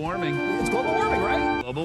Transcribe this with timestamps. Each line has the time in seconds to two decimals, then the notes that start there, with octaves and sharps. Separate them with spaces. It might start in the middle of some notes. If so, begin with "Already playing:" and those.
0.13 F4 G5
0.37 D4
0.60 A#3
0.85 A4
1.07 F4
1.31 D4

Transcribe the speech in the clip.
warming. It's global warming, right? Global